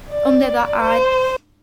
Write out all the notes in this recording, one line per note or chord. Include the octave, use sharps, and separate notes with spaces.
D5
C5